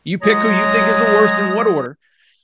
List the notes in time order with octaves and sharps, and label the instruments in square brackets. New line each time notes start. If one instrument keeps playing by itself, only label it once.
[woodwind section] F#3 G#3 F4 C#5 A#5 D#6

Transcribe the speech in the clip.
You pick who you think is the worst in what order,